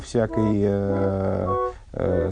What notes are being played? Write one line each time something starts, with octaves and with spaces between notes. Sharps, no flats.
E4 A#4 E5
C#4 E4 B4
F#4 B4 F#5 C#6
D4 F#4 B4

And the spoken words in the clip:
всякой, э, э,